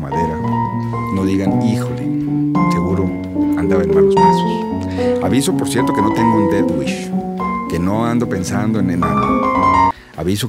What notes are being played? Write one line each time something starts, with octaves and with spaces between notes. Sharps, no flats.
A#3 A#5
A#2 B5
A#5
A#2
A#3 C6
D4
B2
B3
D3
D3
F3 C6
F#2
F#2
D4
G3
G3
F3 A#5
A3
F#2
B3
C#3
C#3
C#4 B5
B5
E3
B5
A#5
E3
C4
F#3
F#3
A#3 C6
C#4
D#3
B3
B2
B2
G#3 D6
D6
C#6
C4
C6
F#2 B5
C6
A#5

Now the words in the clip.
madera, no digan, híjole, seguro andaba en malos pasos. Aviso, por cierto, que no tengo un dead wish, que no ando pensando en... No, no, no. Aviso